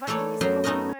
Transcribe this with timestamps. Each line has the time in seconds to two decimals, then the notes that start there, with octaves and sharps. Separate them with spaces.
0.07 E3 A3 A#3 A4 C#5 D5
0.41 F#2 F#3 B3 F#4 F5 G5
0.64 A3 B3 D#4 F#4 A#4 D#5